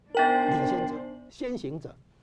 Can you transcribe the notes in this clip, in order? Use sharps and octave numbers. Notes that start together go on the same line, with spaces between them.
B3 D4 D#4 A#4 C5 G5 A6 F#7